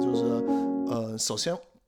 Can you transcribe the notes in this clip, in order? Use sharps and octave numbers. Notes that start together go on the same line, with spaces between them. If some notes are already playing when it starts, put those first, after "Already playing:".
Already playing: C#4 F#4
A#3
C#4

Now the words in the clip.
就是呃，首先